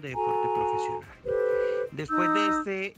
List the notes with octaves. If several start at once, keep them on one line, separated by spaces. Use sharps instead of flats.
F#4 A4 G#5 A#5
G4 A4 B4 C5
D#4 D#6 E6 G6